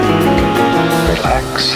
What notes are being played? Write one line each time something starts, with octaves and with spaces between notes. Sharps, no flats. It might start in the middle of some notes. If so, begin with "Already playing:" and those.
Already playing: F#4
E3
C#4
C#4
C#4
E3
E3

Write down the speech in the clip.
Relax.